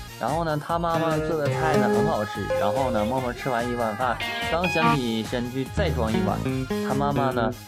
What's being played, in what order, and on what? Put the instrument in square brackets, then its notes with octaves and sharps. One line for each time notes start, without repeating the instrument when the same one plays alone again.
[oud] D#3
C3
G#3
[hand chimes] C5
[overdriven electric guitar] A#3
G#5
[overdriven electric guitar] C#3 [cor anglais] A#3
[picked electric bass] D#2
F#3
A1
C3
G#3
B2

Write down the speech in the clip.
然后呢他妈妈做的菜呢很好吃，然后呢默默吃完一碗饭。刚想起身去再装一碗，他妈妈呢